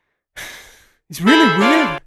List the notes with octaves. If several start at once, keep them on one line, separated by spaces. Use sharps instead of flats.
E4 G#4 A4 C5 B5
D4 F4 C#5 D5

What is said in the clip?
it's really weird.